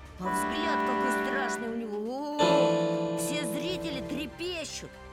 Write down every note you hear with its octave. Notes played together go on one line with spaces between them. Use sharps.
G3 A3 D4 E4 F#4 B4
E3 F3 A3 D4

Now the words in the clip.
А взгляд какой страшный у него О, Все зрители трепещут